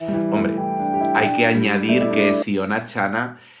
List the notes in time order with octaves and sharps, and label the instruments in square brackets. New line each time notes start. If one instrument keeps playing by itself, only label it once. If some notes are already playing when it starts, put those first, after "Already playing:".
Already playing: [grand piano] E3 [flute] E5
[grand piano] G3
E3
A3
[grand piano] E3 [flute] G5
[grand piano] D4
G4
E4
D4
G3
[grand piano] A3 [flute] D5
[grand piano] E4
D4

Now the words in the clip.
Hombre, hay que añadir que Siona Chana